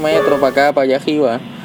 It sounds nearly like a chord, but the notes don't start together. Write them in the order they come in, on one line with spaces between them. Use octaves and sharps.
G#4 D5 C#5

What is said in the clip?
metro, para acá, para allá arriba.